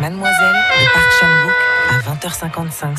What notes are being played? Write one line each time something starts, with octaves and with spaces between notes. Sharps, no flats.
F#5
F5
F#5
C5
B4
B4